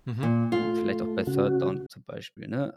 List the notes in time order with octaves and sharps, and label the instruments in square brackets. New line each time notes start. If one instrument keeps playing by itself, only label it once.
[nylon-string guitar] A#2
[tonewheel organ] A3 [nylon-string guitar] F4
[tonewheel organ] C#3 F#4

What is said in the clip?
Mhm. Ähm, vielleicht auch bei Third Down zum Beispiel, ne?